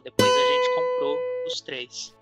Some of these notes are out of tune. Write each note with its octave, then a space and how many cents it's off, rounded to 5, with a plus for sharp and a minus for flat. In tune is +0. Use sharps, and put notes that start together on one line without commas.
B4 +25